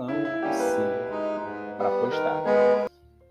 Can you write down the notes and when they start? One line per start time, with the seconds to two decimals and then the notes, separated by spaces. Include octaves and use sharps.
0.08 C#3 E4
0.25 E4
0.42 G3 A#3 C#4 G4
0.60 B4
0.76 B2
1.10 G#3 D#4
1.44 G#2
1.78 G3 B3
2.05 B4
2.11 D#3 A#4
2.45 G#3 B3 G#4